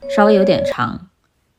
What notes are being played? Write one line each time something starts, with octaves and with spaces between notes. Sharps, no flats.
B3 C#5
B3 D5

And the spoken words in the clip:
稍微有点长。